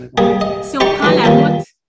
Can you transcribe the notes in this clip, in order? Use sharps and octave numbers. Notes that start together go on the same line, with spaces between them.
G3 A#3 G#4
D#5
D#4 G4 D5 D#5 A#5 C#6
E3 F#3 G#3
D#2 F3 G3 A#3